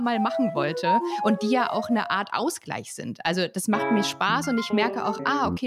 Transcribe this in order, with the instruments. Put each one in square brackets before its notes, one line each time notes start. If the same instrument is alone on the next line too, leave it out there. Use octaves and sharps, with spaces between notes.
[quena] G5
E5
F4
B4
A#5
F4
G#5
C#5
G#4
F5
D#5
F5
[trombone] C#3 [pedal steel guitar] E4
[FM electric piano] E2
F5
C6
G#3
G3
A4
C#3
F2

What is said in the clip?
mal machen wollte und die ja auch eine Art Ausgleich sind. Also das macht mir Spaß und ich merke auch, ah, okay,